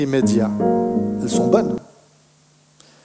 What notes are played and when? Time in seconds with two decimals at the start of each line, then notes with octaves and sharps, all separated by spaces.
0.22 G#2
0.60 F#3 A#3
0.95 G#2
1.31 F#3 A#3